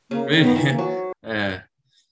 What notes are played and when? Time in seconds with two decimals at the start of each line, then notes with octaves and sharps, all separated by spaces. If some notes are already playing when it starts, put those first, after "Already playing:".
0.10 C#3 A#3
0.33 D#3
0.41 B3
0.56 E3
0.70 A#3
0.78 F#3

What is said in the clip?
Really? uh,